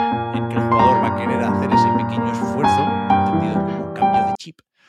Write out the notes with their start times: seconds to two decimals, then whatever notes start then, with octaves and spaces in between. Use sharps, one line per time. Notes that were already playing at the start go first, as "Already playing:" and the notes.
Already playing: A#3 G#5
0.12 A#2
0.34 A#2
0.56 A#2
0.72 C6
0.79 G3 A#5
1.03 G2
1.26 A#3
1.48 G2
1.72 A#2 A#5
1.95 A#2
2.17 A#3
2.41 G3
2.63 G2 G#5
2.87 A#3
3.10 G2 G5
3.33 E3
3.55 G3
3.79 G3
4.02 G3 G5
4.14 G5